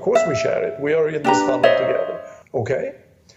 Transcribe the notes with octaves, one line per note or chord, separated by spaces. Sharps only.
E5
D4 G4 B4 A#5
C5 C#5 D#5 E5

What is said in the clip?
course we share it. We are in this funnel together. Okay.